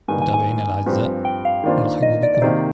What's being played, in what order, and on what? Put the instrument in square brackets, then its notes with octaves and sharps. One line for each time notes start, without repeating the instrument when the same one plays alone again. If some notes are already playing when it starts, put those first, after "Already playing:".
[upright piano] G2 D#3 A#3 [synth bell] G#5
[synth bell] G#5
G#5
[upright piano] G2 F3 C4 G4
[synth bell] G5
F5
[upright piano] D#3 A#3 D4 F4 C5
[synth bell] D#5
D5
D5
[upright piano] C3 D#3 A#3 [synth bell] C5